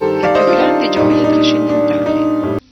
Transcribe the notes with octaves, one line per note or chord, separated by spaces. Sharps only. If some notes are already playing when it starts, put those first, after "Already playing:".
Already playing: G2 D#3 G3 G4 A4 A#4 C5
D5 F5
C5 D#5
D4 F4
D#4
A#2 G3 D#4
D4
D#4
D4
D#4
A2 G3